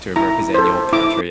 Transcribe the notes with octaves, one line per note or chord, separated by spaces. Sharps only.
E4 A#5
A4 C5
E4 D6